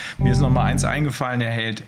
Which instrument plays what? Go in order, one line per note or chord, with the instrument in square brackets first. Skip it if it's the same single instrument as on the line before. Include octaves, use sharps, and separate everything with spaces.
[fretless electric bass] F#1 G3